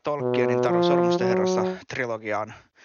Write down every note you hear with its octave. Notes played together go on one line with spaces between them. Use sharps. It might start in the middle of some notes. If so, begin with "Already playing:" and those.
B2
F3
F#3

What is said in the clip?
Tolkienin Taru Sormusten herrasta trilogiaan